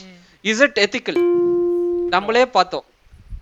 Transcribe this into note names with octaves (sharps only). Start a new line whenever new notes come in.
F4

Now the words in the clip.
இஸ் இட் எத்திக்கல் நம்மளே பார்த்தோம்.